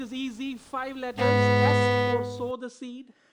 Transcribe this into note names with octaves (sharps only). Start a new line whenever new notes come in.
G#2 B3